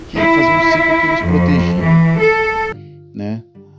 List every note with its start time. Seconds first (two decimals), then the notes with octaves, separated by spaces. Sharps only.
0.17 E4
1.26 F2
1.82 E3
2.20 A4